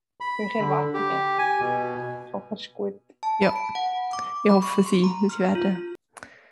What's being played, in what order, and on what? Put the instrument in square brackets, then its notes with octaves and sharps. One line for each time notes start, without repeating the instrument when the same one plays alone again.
[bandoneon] B5
D3
G4
G#5
B2
[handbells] A5
B5
D7
F#5
D6
B5
C#6
C6
A#5
F6
F4